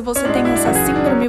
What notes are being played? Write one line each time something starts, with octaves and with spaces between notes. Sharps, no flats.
C#4
A2 G#3 D4
F#4
E4
D4
F#2 C#3 E3 F#4
G#4
F#4
D4
F#3 C#4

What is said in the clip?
você tem essa síndrome,